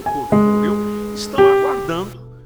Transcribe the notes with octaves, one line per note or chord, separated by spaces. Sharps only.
G#5
G#3
G4